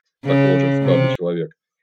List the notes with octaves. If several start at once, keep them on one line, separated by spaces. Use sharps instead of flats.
C#3
C3